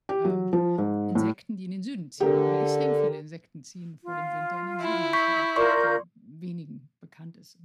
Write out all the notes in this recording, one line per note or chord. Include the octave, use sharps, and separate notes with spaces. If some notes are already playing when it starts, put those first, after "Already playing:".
G4
F#3
F3
G#2
A2
D3 G4 A#4
F4
E4
C#6 G6 B6
F4 A#4 D5 C6 C#6 G6